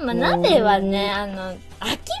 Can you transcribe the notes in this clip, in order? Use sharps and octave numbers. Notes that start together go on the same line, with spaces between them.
F3
G3